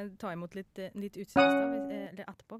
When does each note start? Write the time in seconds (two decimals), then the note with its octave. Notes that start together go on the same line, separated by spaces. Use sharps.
1.36 C#4 F#5 D#6